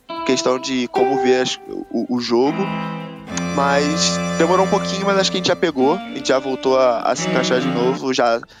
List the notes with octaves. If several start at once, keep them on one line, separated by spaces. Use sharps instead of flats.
E4
G4
E3 G#3 C4
F2 D5
A#3
D4
E3 F#3 D#4
D3 F3 C4